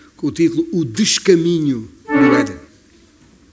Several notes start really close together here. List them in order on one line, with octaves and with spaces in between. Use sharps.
A4 D4 C#4